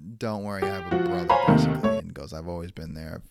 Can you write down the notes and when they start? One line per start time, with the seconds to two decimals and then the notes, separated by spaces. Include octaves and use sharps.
0.62 G4
0.91 F3 F4 F#4
1.30 C5 C#5 F5 G#5 A#5 B5
1.47 D#2 C3 D#3 A3
1.83 A3 C#5